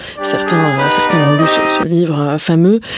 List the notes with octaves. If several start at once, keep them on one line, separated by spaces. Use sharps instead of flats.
G3 D4 G4 D5
G#4
B3 D#4 G4 B4
D5
C4 D#4 G4 D#5